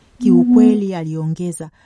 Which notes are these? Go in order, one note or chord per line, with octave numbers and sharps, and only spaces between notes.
B3
B3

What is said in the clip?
Kiukweli, aliongeza,